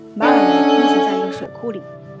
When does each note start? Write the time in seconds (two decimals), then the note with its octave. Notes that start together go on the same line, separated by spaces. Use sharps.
0.22 C#4 D4 A4 D#5 F#5